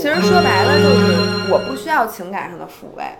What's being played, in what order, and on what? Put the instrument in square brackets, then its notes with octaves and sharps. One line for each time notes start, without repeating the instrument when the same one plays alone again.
[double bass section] G#2 F#3 [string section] G#3 F6